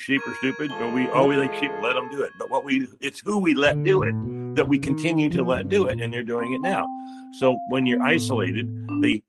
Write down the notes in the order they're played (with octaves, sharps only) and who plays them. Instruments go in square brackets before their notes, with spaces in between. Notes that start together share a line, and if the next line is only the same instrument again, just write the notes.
[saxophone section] A#4 [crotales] C#6 G#6 D#7
[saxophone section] E3 F3 G#3 [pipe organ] G#4 A4 [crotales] C#6 G7
[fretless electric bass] D3
A2
B2
C#3
D#3
F3
G2
A#2
[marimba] C4
G5
F5
B3
A2
D4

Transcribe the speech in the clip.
sheep are stupid, or we all we like sheep let them do it. But what we it's who we let do it that we continue to let do it, and they're doing it now. So when you're isolated, they